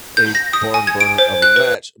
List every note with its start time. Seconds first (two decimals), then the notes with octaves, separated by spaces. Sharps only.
0.17 G6
0.35 A#6
0.53 D#6
0.74 G#5
0.87 G#6
1.00 D7
1.18 C5
1.42 F#6
1.56 B4